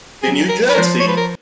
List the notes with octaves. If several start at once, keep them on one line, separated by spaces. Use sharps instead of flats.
F#3 G#4
A#4
B4
F3 A#4
C#5
B4
A#4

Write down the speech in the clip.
de New Jersey,